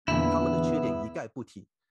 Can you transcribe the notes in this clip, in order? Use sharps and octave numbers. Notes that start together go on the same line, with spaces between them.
E2 A#2 D3 B3 E4